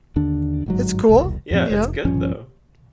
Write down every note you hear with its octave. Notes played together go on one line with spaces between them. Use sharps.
D#2 D3 D4
G1 G#2 F#3
E1 C2
F2 A2 F3 C4
F1
A#1 G2 F3 C#4